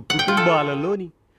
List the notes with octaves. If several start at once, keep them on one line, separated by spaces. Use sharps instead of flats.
F#5
G5
F4
A4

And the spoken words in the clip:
కుటుంబాలలోని